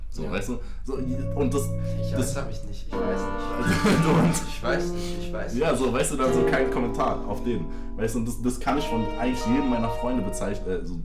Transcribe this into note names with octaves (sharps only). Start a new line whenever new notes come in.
G#2 C#3 E3 C#5
G2 A#3 D4
F6 F#6 G#6
A5
F3
A#3 C#4 E4 G4 A#4 B4
A3 D#4 A#4
F#4 D#5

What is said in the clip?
So, Ja. weißt du? So, und das, Ich das äußere mich nicht, ich weiß nicht. also, Ich weiß nicht, ich weiß nicht. ja, so, weißt du, dann so kein Kommentar auf den. Weißt du, und das, das kann ich von eigentlich jedem meiner Freunde bezeichnen, äh, so,